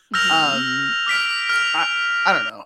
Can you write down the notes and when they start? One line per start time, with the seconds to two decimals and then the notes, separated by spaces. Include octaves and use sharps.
0.14 E6 F6 G6 A#6 F7 F#7
1.06 D6 F6 B6 D7
1.49 F6 F7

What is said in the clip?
Mhm. Um, I I don't know.